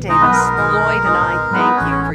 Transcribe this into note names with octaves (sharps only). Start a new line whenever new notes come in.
G#3 D#4 G#4 D#5
B3 B4
A#4
A#4
G#3 D#4 G#4
G#3 D#4 G#4
G#3 B3 D#4 G#4 B4
C#4 C#5
C#5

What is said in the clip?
Davis. Lloyd and I thank you for